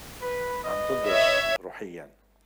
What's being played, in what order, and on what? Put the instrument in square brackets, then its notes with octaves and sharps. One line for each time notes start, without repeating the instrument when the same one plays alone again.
[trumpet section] B4
B4 D#5
[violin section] C#5 E5 G#6